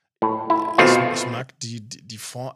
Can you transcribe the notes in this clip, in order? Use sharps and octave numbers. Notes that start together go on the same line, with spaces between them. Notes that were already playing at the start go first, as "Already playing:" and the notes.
A2
E4
B2 D#3 A3 C4 F4